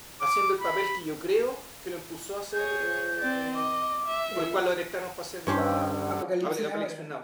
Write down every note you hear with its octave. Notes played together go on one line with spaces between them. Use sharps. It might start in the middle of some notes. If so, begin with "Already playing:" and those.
D6
B5
G#4 C#5 G6
C4 D5
D#5 D6
E5
G2 C#4 G4 C5 C6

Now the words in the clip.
haciendo el papel que yo creo que lo impulsó a hacer, eh, por el Eh, cual lo detectaron para hacer la Apocalipsis Apocalipsis Now.